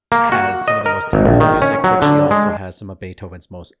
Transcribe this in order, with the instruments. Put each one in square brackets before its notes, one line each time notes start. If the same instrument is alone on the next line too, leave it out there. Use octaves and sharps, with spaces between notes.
[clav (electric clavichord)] A#3
F#4
D#5
A#4
G#1
A#1
D#3
C#4
F#3
D3
G#3